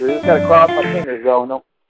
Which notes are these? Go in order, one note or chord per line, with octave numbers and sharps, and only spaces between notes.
E4
G2 F3 C4 D4
E4
F4
D3 F3 A3 A4